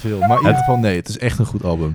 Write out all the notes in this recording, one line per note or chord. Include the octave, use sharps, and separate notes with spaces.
F5
F#5
C#6
B5
F#5